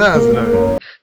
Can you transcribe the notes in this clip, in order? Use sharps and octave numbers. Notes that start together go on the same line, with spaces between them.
A#3
A#3
F#2